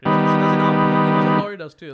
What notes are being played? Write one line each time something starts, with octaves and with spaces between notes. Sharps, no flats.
D#3 G3 B3